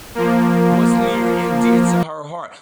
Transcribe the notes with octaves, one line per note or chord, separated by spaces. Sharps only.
F3 A#3